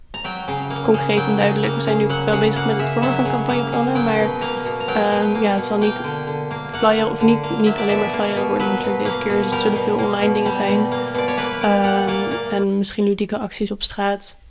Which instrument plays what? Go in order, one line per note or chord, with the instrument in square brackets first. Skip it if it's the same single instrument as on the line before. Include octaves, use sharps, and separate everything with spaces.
[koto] A#5
F#3 G5
C#3
A#3
C#3
F#3 G5
C#3
A#3
C#3
F#3 F#5
C#3 F#5
A#3 F#5
C#3 E5
F#3 E5
C#3
A#3
C#3
F#3 G5
B2
A#3 A#5
B2
A#5
F#3 G5
B2
A#3
B2
A#3 G5
D3
D3
A#3
A#3 F#5
D3
D3
A#3
F#3 E5
D5
B2 E5
A#3
B2
F#3 B4
B2
A#3
B2
G3 A#4
B2
A#3
B2
G3
B2
A#3
B2 D5
C#5
A#3 B4
A#2 D5
A#2 F#5
A#3 D5
A#3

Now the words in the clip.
concreet en duidelijk. We zijn nu wel bezig met het vormen van campagneplannen, maar um, ja, het zal niet flyer, of niet, niet alleen maar flyeren worden natuurlijk deze keer. Dus het zullen veel online dingen zijn. Um, en misschien ludieke acties op straat.